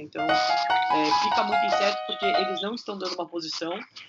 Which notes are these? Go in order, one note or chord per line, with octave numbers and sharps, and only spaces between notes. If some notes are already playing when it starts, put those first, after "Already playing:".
F5
D#5 F#5
F5 G#5
F#5 A#5
G#5 B5
G#5 B5
B5
F#5 A#5
F5 G#5
D#5 F#5
F5
D#5 F#5